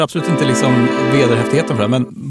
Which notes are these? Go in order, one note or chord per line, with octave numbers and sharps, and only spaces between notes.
A3 C4 E4 G4 D5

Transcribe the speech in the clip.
absolut inte liksom vederhäftigheten för det här, men